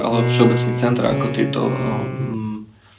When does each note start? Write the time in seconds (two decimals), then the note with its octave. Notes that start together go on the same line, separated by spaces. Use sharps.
0.10 B2
1.06 C#3
1.55 C3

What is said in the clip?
ale všeobecný centra ako tieto, mm,